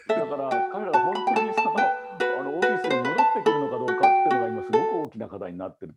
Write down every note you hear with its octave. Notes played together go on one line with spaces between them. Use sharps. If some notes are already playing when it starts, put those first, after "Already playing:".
A4 E5
F#4 G5
F#4 A5
B5
G5
A4 A5
A5
B4 G5
F#4 B4
F#4 B4
B4
C5
B4
A5
A4 B5
F#4
G5
F#4
A4